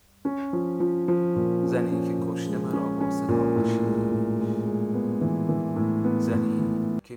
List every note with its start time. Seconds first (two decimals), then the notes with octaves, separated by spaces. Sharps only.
0.25 C#4
0.53 F3
0.80 F3
1.08 F3
1.36 A#2
1.63 C#4
1.91 C#4
2.18 A#2
2.46 G#3
2.73 C#4
3.01 C#4
3.29 A#2
3.56 A2
3.83 G#3
4.11 A2
4.38 G#3
4.66 G#3
4.94 B3
5.21 E3
5.49 E3
5.76 A2
6.04 B3
6.32 A2
6.59 E3